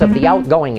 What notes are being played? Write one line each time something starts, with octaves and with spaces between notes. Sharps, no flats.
G#3
A#3
C4